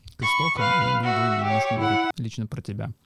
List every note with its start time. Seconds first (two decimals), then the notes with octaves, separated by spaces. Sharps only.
0.22 B5 C#6
0.56 B4 F5
1.04 F#4 E5
1.44 G4 C#5
1.79 E4 F#5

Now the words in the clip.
к истокам, и мы будем немножко говорить лично про тебя.